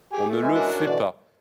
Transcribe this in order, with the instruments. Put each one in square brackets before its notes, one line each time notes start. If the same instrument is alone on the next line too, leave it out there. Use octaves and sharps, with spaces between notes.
[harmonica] G4 G#5 [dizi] G#4
[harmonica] A3
[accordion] E3 G#3 E4 [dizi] G#5
[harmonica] C#4 D4 F#4 [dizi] A#4
[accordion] B2 D3 E3 [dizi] D5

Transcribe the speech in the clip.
on ne le fait pas.